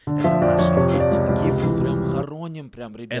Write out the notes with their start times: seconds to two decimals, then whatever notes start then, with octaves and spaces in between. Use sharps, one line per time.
0.07 D3
0.24 F3 E5
0.42 F2 D5
0.59 F2 C#5
0.77 C3 C#5
0.94 F3
1.00 D5
1.11 C#2
1.29 C#2
1.46 C3
1.63 E3
1.81 G3